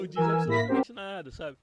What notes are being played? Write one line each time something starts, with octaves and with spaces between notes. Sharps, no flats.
E3 A#4 G#5 E6
A2 A#3 E4 B5 A#6 B6
C4 C#4 F#4 G4 A#4 C5